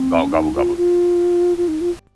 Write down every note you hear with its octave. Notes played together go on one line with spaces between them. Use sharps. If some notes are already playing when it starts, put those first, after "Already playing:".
Already playing: C4
C#4
D#4
F4
F4
F4
D#4
F4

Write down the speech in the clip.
ガガブガブ。